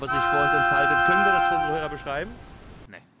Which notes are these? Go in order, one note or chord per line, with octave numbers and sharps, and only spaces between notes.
F4 G5 E6